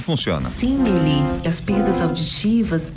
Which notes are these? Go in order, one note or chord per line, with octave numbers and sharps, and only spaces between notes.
F3 C4
B3 C4 F4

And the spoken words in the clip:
funciona? Sim, Eli. As perdas auditivas,